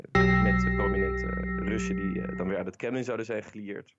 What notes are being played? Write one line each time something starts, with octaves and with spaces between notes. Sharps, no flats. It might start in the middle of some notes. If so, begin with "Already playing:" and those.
B1 F#3 G4 E6 A#6 C7